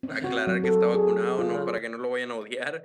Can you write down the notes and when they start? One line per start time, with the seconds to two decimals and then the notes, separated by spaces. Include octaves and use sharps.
0.03 C4
0.24 F#4
0.47 F#3
0.64 A4
0.94 G#4
1.39 F4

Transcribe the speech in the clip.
Aclarar que está vacunado, no Ajá. para que no lo vayan a odiar.